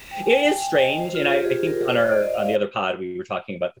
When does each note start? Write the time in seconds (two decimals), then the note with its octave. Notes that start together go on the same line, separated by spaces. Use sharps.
0.11 G5
0.22 G#5
0.34 G5
0.45 G5
0.56 G5
0.78 D#5
1.00 C5
1.15 F4
1.30 G4
1.44 G#4
1.67 A#4
1.89 C5
2.01 D#5
2.12 D5
2.22 D#5
2.34 F5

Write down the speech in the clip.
it is strange. And I, I, think on our on the other pod, we were talking about the